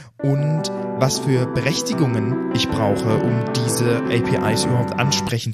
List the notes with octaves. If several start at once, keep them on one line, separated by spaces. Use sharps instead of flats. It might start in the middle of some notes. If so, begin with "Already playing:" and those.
D4
B2
G3
B2
A3
C3
E3
E4
B3
C3
F#3
E4
C4
D3
F#3
D3
A3
C3
E3
C4
F#3
G2
D3
G2
F#3
G2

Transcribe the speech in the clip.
und was für Berechtigungen ich brauche, um diese APIs überhaupt ansprechen